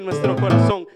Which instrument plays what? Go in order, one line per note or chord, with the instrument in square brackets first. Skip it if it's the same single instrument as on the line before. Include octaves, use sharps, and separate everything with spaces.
[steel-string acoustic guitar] D3
C3
B2
[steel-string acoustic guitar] A2 [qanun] E3 B3 E4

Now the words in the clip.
nuestro corazón.